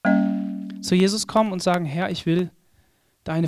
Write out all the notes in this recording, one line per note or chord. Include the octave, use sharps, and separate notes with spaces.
G3 A#3 C#4 D#5